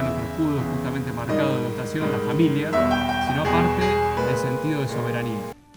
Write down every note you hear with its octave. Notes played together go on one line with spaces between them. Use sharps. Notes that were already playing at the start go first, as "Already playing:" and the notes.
Already playing: E2 C#3 E3 E5
E2 C#3 E3
G#2 D#3 G3 D#5
G#2 D#3 G3
E2 B2 G3 E5
G5
G5
G5
E2 B2 G3 G#4
G#4
A#2 G#3 B4
A#2 G#3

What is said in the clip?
en nuestro escudo, justamente marcado de dotación, la familia, sino aparte el sentido de soberanía.